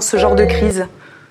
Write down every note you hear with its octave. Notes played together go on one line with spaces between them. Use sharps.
D2 B4 C#5
F3 A#4 C5